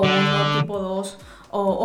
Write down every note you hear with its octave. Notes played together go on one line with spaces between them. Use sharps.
D3